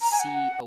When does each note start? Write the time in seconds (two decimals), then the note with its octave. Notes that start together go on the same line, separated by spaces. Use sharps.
0.01 A#5
0.11 G#5
0.20 F#5